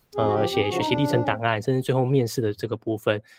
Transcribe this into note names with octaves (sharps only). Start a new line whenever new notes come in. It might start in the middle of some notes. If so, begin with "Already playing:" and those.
F2 G#4
F#4
C#3 F3 G4
F2 G4
G#4
C#3 F3 F#4
D#4
F2 D4
C#3 F3
F2 C#4
C4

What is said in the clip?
呃，写学习历程档案，甚至最后面试的这个部分，